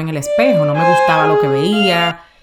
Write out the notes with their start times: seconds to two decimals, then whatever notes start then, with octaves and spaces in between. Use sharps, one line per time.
0.23 D5
0.76 C5 G#5
1.23 G#4
1.74 F5